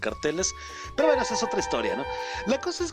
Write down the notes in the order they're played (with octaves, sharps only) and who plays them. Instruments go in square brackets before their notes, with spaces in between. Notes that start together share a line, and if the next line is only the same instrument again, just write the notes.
[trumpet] C#6
[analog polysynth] B4 A5 A#5 [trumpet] G5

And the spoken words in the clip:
carteles. Pero bueno, esa es otra historia, ¿no? La cosa es